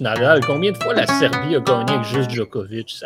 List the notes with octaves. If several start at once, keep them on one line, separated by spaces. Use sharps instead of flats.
A#2
D5
E5
C#4
B3
G3
G#3
B2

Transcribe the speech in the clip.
Nadal? Combien de fois la Serbie a gagné avec juste Djokovic?